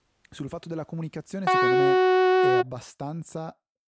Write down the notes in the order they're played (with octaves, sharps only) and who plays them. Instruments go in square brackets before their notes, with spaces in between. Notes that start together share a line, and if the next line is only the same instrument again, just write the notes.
[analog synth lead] F#4